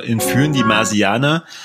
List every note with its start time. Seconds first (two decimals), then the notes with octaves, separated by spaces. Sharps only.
0.18 B1 G3 C#4 F#4 C5
0.57 F#3 C#5 C#6 F6